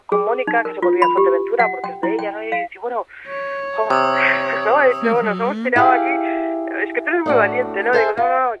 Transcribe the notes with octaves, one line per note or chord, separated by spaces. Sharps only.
G#4
D#4
A#4
F4
B5
G4
F#5
G5
E4
G5
F5
C#5
C3 D#6 E6
E4 G4 G#4 F5
A2 D4 F#4
A4 C5 E5 G#5
F4